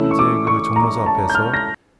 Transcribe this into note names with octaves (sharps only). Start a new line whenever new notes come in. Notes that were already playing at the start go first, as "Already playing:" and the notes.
Already playing: E3 A3 C#4 E4 E6
C#6
D6
C#6
A#5
A5
G6
F6
A#6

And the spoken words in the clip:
이제 그 종로서 앞에서